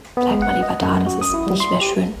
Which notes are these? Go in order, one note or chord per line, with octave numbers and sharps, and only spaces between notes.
B3
G#3
F#5
D#5
F#2
F#4
D#6
E4
G3
C6
G4